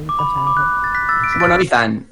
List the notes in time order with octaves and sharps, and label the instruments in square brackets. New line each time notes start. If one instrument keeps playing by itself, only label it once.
[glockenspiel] D6
B5
B5
D6
F#6
A6
F#6 B6
E6 A6
D7
B6
A6 D7